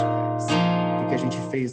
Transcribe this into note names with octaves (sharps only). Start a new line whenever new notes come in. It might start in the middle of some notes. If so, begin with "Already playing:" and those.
Already playing: A#2 A#3 D#4 G#4
F3 A#3 D#4 G#4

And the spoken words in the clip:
de reais. O que, que a gente fez